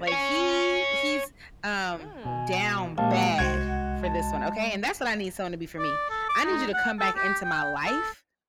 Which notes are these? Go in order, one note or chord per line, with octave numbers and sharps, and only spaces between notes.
C#5 G#5
B2 G#5
A#1 G#3 G4 F5 A5
C2 F#4 C5 G#6
F#5
A5
D5
A4
D6
D#4
F#5
A4
G4
G5
A4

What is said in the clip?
Like he he's um Mm. down bad for this one, okay? And that's what I need someone to be for me. I need you to Mhm. come back into my life